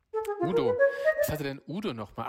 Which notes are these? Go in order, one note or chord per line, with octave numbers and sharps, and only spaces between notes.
A4
G#4
F4
A#4
B4
C#5
D#5
D5